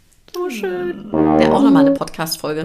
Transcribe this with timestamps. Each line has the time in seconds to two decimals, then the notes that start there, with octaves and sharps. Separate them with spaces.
1.13 D#2
1.58 C#4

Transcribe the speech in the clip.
So schön. Wäre auch nochmal eine Podcast-Folge.